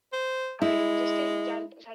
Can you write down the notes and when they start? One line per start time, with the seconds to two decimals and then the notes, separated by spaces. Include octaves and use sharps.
0.12 C5
0.62 G#3 E4